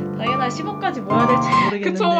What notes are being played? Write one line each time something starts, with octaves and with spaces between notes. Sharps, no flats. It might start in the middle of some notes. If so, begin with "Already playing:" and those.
Already playing: G2 D3 F3 A3
D6
C3 D#3 A#3 C6
D6
C6
C6